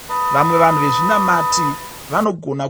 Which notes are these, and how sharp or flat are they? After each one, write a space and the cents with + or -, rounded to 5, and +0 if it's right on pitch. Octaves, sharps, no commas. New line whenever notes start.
B4 +0 D#5 +10 A5 +35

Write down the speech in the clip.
Vamwe vanhu vezvinamati vanogona